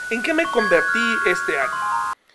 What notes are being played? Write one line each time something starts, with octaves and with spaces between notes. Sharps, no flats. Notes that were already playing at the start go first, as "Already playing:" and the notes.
Already playing: F#6
C#6
G#6
F#6
F6
C#6
D#6
C6
G#5
A#5